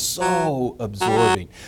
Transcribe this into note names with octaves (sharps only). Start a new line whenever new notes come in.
F#3
F#3
G3
F#3